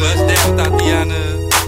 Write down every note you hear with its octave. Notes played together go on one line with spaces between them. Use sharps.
E4 F#4 D5
G#4
F#3
F#4 G#4
D#4 F4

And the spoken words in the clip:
Bust down, Thotiana.